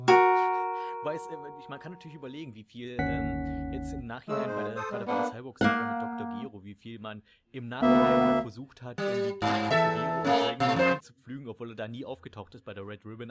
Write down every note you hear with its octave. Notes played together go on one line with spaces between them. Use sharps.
F#4 A#4
G1 D#2 C#4 F#5 B6
C#3 G#3 A3 E6
G#2 C5
A4 C5 D#6
G3 G#3
A#3 B3 D4
A#3 F5 F#5
D2 A#3 B3 E5
G3
G#2
E2 A4 E5
A3 A#3 C#4
B2
F2 C5